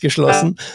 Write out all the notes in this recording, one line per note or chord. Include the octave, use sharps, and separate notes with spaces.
D3 G3